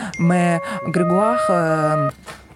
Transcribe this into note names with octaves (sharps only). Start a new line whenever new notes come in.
C#5
D#5
D#5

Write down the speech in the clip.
Mais Grégoire, euh,